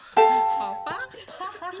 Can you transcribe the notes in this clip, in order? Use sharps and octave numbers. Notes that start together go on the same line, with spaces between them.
G4 A4 F5 A5